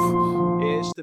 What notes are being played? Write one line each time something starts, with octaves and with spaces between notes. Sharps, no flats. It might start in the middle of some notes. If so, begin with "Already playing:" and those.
Already playing: A#2 F3 C6
F3